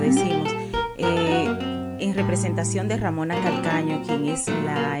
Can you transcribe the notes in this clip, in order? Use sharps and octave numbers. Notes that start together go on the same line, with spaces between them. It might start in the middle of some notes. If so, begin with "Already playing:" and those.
Already playing: A#2 G3
G4
G4
A4
A#4
F#2 F#3 A#4
A4
D#4
F#4
A#3
C4
A2 G3
A#2 F#3 A#3
D4
C4
D4
D#4
C4
A#3
C4
A#2 F#3 A3
A#3